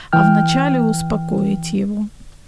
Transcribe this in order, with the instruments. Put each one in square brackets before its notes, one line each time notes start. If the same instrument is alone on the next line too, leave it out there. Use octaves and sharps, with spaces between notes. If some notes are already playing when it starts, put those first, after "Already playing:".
[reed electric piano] E3 G5 F6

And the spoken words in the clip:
а вначале успокоить его.